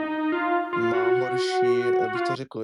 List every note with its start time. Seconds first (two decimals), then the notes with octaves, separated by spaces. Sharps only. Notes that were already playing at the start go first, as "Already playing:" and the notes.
Already playing: D#4
0.32 F4
0.73 F4
0.83 F4
0.93 F#4
2.15 F4